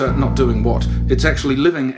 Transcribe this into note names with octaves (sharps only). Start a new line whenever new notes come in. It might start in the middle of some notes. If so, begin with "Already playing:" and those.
A#1 D#2